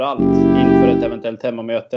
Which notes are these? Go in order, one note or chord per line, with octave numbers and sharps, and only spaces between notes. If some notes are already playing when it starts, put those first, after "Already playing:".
F#1 E4 G4